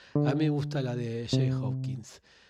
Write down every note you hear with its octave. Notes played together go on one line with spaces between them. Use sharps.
D3
C3